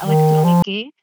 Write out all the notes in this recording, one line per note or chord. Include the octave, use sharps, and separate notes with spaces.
D#3
F3